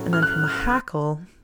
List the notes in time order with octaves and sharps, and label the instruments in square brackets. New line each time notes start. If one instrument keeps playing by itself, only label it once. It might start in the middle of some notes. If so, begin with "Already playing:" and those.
Already playing: [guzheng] A2 F#3 A3 C#4
[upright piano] F6
F#6